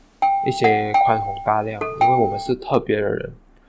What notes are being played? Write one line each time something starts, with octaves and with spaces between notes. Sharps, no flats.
G5
F#5
G5
A4
G5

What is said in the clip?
一些宽宏大量，因为我们是特别的人，